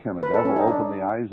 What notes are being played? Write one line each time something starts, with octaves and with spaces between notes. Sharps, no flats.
B4
A4
C#4
D#4
D4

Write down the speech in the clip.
Can a devil open the eyes